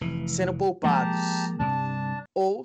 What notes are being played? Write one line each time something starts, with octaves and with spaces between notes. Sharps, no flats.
F1 E3
F3 G#3 A#3 G4 A5 A#5
G2 C3 D4 A5